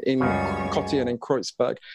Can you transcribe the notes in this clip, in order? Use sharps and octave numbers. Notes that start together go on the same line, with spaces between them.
C#2 F#2 C#3 G3 C#5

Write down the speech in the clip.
in Kotti and in Kreuzberg,